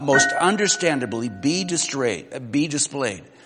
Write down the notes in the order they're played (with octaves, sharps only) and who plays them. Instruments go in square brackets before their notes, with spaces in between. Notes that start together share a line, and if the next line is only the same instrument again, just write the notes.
[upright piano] F5 F#6 A#6